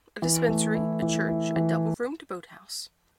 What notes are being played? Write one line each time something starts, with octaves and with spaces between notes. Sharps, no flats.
E3
A3
E4
E3
E4
E3